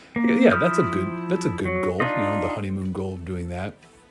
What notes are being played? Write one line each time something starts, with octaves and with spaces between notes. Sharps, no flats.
A#3
F3 E4 D#6 F6 G6
F#3
D4 D#4 F4 D#5